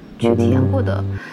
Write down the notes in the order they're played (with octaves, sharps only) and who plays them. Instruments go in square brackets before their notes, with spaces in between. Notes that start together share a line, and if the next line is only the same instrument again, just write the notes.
[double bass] G2 [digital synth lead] A#2
[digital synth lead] A#2
C3